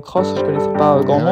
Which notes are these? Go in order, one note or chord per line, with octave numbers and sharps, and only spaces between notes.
G2 A4
G3 C5
G3 A4
G2 G4
C3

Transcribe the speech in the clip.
cross, je connaissais pas grand ouais.